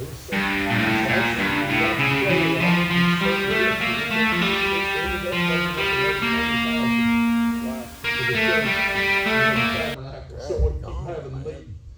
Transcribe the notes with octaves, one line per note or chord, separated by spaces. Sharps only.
G2
A#2
A2
A#2
G2
A2
C#3
E3
F3
F3
G3
A3
A#3
A3
F3
G3
F3
G3
A#3
A#3
A3
G3
G3
A3
A#3